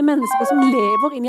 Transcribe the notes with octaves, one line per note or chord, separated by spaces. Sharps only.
C6
G5
C#5
F#5
C#6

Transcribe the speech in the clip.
er mennesker som lever inni